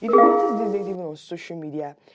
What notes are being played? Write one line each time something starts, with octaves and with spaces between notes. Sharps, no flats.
E4 G#4 A#4 F5